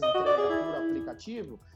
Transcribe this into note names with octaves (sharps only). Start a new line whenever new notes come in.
D#5
F#4
D5
G#4
E4